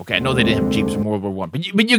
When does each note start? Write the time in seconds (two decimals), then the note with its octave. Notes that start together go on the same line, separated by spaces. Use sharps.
0.11 F1 D#2 D3 G#3 C4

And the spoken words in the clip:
Okay, I know they didn't have jeeps in World War One, but you, but you